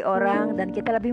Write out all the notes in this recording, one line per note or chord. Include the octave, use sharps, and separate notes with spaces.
A#3
D4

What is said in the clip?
orang dan kita lebih